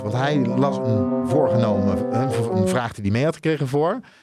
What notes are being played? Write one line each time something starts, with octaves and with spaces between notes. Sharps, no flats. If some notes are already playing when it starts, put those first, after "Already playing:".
Already playing: C3
D#3
G3
C3
C3
B3
C3
F3
G#3
B3
C3
C4
A#2
F#3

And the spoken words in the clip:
Want hij las een voorgenomen, een vraag die hij mee had gekregen voor.